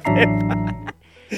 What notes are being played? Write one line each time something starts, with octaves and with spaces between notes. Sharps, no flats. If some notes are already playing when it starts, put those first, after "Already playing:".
A1 F#3 D4 E5 A#5 C7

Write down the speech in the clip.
prepa.